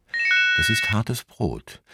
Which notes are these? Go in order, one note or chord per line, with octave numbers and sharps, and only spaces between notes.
A#6
E7
C#7
F#6
E7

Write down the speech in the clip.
Das ist hartes Brot.